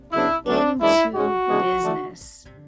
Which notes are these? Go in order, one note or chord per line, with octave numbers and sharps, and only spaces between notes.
C#3 F#3 B3 D4 E4
D3 F#3 A3 C#4 D4
F#2 E3 G#3 D4 E4
G#2 G#3 C#4 F#4
C#3 E3 G#3 B3 D4
D3 A3 D4